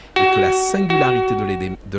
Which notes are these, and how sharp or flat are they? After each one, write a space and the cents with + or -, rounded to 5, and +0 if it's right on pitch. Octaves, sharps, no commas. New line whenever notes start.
F#4 +30
F#4 +30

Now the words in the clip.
et que la singularité de, de